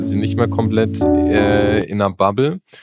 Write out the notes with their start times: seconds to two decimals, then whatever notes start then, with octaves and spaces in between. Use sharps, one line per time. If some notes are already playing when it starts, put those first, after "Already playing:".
Already playing: G2 E3 A3 C#4 E4
0.25 G2
0.63 E3 A3
1.00 E2 D4 F#4
1.37 B2 A3 E4 G4